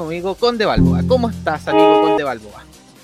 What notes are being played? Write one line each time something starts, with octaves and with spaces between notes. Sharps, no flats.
F2 C3
D#4 G#4